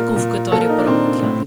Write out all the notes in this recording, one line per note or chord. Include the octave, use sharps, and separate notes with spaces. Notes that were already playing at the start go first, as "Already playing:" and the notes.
Already playing: A#2 A#4
A#2
A#2 A4
A#4
D#4
D4
A#2 C4
A2